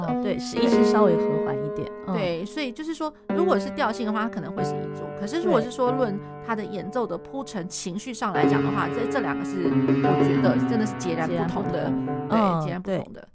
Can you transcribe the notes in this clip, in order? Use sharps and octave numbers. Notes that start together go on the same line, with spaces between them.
B3
A#3
G#3
G3
D3
D3
D3
C#3
C#3
C3
C#3
D3
C#3
C3
B2
C3
D3
C3
D3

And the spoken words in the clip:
哦，对，十一是稍微和缓一点。对，嗯、对，所以就是说，如果是调性的话，它可能会是一组；可是如果是说论他的演奏的铺陈情绪上来讲的话，这这两个是。我觉得真的是截然不同的，对，截然不同的。